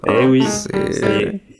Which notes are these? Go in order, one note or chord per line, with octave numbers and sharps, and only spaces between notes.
C#4
C4
A3
G#3
G3
G3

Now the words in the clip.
Eh hein, oui, ça y est.